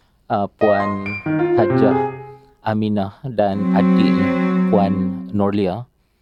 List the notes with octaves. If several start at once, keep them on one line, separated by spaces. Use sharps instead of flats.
D#5
C6
D7
D#3
F4
C5
C3
G#4
F#3 C4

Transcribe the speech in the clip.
uh, puan Hajah Aminah dan adiknya puan Norlia.